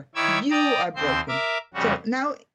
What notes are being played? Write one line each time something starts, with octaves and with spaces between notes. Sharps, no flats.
D#3 E4 C#5 D6 E6 G#6
D5 G5 A#5 D#6
D#2 C4 C5 C6
A#4 E5 D6
F2 C#3 G3 F#4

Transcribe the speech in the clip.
you are broken so now